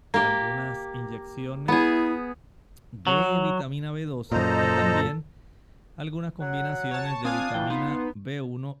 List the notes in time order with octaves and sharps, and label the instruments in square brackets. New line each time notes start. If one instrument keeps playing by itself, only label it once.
[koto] A#3 G4
[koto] B3 G#4 [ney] E4
[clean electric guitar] F#3
[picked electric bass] F#2 A#2 [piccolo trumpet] A4 [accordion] C5 D#5 A#5
[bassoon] F#3 [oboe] F#5
[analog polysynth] C#5 A5
[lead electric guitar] C4 [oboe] D4 [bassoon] F4 [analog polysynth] F5 G#5 D#6
[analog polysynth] C#3 E3 [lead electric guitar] G5
[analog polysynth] B3 [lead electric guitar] D#4 [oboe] C6